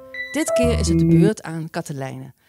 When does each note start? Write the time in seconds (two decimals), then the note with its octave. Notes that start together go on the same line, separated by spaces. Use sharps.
0.14 B6
0.48 E5
0.63 D#2
0.87 E3
1.09 E3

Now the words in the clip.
Dit keer is het de beurt aan Katelijne.